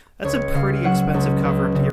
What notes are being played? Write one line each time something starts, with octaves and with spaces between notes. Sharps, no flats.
C#2 C#5
C#3 F5
F#3 F#5
C#2
C#2
C#3